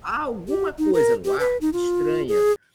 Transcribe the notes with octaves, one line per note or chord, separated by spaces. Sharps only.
G4
D#4
A#4
G4
B4
D#4
F4
G#4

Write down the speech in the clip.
Há alguma coisa no ar estranha